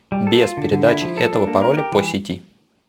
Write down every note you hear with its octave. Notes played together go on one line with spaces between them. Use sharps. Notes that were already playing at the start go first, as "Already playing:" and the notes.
G3
A4
F4
D3
D3
E4
F3
A4
D4
A#3
A#4
G4
E3